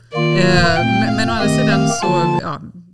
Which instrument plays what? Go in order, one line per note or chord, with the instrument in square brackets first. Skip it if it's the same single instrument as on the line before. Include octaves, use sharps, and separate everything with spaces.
[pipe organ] D#3 A#3 F4 [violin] D5
[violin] F5
[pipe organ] A#2 A3 C4 [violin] G5
[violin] F5
[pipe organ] D#3 A3 C4 G4 [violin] D#5
[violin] F5
[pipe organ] D3 F3 A#3 F4 [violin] A5